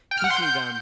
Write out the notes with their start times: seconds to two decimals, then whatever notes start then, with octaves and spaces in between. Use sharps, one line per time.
0.11 G5
0.18 F6
0.24 F#5
0.30 C6
0.37 G6